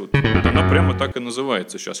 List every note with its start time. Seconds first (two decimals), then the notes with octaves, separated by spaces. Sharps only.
0.14 C#3
0.24 A2
0.34 F2
0.45 E2
0.55 F#2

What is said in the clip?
Вот, вот она прямо так и называется сейчас.